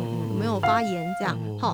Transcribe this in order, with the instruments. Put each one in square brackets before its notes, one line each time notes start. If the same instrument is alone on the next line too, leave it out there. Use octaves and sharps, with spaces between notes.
[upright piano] F5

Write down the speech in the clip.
没有发炎这样好？